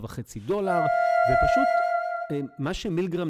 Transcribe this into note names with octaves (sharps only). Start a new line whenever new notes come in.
E5 F5 F6